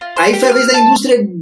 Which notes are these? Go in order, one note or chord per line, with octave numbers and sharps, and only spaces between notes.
F4
C5
G4
F6
A5